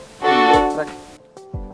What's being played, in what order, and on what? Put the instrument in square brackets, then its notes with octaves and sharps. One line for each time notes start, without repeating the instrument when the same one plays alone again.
[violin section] D4 F#4 A4